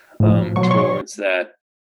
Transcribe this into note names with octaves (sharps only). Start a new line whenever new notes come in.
A2 F3
B2 F#3 C#6
C6
C#5 C#6